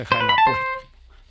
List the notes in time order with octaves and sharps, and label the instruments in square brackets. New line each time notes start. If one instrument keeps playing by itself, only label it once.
[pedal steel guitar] C5
B4
B5
A5
C5